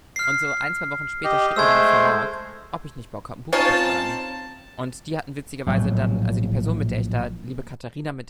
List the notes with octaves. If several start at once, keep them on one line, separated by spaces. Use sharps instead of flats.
F6 C7
G4 D#5
G#3 A3 C5 E6 G#6
C4 C#4 D#4 F4 A5
A#1 A2 F#3